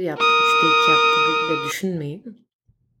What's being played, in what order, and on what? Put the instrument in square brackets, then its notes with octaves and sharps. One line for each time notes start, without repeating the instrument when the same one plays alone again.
[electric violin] A#4 D#6